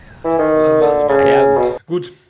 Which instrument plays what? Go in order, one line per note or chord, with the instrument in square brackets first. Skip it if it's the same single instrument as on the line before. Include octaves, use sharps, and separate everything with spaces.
[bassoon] E3
D#3
D3
C#3
B2